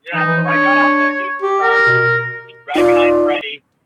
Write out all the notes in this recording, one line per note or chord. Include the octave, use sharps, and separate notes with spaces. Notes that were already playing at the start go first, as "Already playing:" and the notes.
E3 D#4
E3
D4 C#5
G4
A#4
B2
D#4 F4 D5